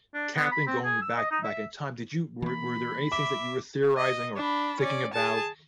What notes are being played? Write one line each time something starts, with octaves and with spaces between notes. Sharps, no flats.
D4
B3
B5
C4
G#4
E6
D#5
D#4
E5
E3 A#3 B5
E5 D6
D#5
D4 B5
C#4 D5
G#4 A5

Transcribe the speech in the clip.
Captain going back back in time, did you were were there any things that you were theorizing or thinking about